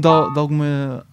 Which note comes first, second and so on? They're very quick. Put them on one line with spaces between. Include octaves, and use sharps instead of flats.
C#6 A5 D#6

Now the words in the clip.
de, de alguma.